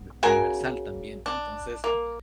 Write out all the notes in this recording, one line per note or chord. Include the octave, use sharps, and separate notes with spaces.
C#3 F#4 A#4 G#5
D4
A#3